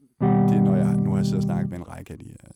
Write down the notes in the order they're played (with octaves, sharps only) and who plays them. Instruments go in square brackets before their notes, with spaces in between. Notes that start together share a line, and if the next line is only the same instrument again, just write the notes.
[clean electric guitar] D#2 B2 G3 G4 F#5